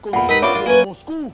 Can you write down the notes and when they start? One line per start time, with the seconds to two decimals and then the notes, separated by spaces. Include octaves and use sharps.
0.13 E2 A#2 F#5 B5
0.29 D#4 A#4 B4 B5
0.42 C#4 D4 F4 C#5 E5 B5 D6
0.54 D4 F4
0.66 A#3 C#4 B4 G#5